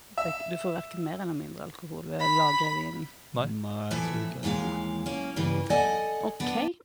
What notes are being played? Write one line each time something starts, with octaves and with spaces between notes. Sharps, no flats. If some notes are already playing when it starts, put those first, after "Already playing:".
E5
B5
F2 A2 E3 A3 E5 G#5
D#2 E3 G#3 C#5 F5
A#3 C#4
G2 C#3 E3 A#3
A4 D5 D#5 F#5 G#5
B3 D4